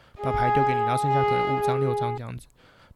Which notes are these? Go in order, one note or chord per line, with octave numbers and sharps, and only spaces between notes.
G#4
G#4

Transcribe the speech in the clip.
把牌丢给你，然后剩下可能五张六张这样子，